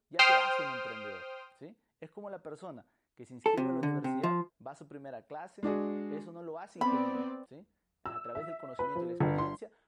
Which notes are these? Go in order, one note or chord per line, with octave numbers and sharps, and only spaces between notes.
C5 G5 C6 D#6 F6
A4
C3
D3
C3
F3
G#3 D4 F#4 G#4
B3 C4 D5 B5
E6
E5
B4
F3
G1
C6